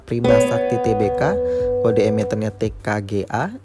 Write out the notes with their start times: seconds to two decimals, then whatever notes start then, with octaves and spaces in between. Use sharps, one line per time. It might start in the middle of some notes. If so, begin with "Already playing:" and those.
0.24 B3 C#5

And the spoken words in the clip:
Prima Sakti Tbk, kode emitennya TKGA,